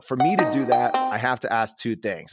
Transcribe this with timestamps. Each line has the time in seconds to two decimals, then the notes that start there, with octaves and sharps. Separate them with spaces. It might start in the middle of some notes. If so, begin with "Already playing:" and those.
0.20 F#5
0.39 D#4
0.72 G5
0.94 C4